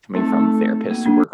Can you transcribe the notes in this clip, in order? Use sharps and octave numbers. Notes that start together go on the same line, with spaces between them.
A3 C4 D#4
A#3
A#3 D4